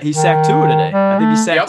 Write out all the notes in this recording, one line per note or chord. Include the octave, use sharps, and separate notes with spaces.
D#3
G3
A3